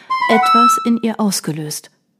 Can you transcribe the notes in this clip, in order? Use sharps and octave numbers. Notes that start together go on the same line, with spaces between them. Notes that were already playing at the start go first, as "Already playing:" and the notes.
C6
B5
F#5
E6